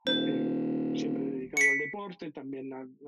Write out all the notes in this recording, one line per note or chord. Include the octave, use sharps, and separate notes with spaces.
D#1 C5
B6 C#7